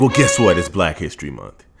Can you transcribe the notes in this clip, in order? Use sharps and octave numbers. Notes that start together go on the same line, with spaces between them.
C#5